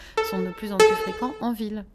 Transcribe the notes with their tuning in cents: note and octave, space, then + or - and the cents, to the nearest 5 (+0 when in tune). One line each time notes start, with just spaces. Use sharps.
A4 +10
A4 -20